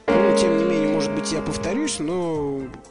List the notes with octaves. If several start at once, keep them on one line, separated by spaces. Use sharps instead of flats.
G#3 A#3 C#4 C#5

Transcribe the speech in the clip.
Но, тем не менее, может быть, я повторюсь, но